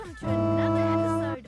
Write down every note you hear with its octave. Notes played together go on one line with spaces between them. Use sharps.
G#2 E4